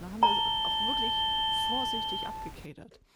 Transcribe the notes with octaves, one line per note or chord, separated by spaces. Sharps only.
A5 A#5 G7